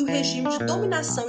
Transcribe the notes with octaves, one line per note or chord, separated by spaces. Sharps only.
E3
D4
A#2
B1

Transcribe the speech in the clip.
o regime de dominação